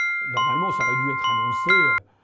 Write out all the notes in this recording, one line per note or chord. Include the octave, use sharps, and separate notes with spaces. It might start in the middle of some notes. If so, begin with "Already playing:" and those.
Already playing: F6 C7
C6
F6 C7
C6
F6 C7